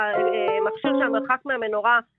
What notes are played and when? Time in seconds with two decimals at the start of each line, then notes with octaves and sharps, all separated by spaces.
0.13 F#4 C5 F5
0.48 A4
0.84 C#4 C5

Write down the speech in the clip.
מכשיר אה, שהמרחק מהמנורה